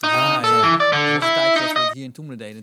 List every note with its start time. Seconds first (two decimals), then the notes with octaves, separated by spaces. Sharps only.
0.04 D#4
0.44 A4
0.63 E3
0.80 D5
0.93 D3
1.22 E4
1.56 D#4
1.76 D#5